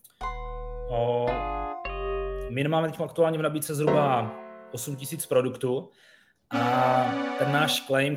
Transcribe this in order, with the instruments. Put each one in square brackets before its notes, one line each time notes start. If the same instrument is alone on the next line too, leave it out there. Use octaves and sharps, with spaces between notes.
[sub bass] D#1 [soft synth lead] B4 [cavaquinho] F#5 C6
[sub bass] G1 [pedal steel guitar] D4 G#4 [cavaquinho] F4 [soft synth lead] F#5
[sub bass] F#1 [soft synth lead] G4 [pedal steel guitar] C#5 D#5
[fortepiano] F#3 A3 C5 E5 A#5
[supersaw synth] B3 C#4 D5 F#5